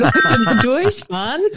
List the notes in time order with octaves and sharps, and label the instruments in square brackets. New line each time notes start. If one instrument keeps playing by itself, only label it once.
[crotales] E6 G6 A#6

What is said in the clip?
Leute da durchfahren.